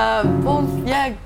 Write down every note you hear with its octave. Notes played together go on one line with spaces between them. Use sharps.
G1 C#3 F3 F#3